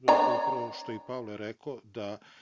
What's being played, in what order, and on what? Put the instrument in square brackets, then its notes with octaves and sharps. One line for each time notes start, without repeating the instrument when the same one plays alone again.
[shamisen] D4 C#5 A#5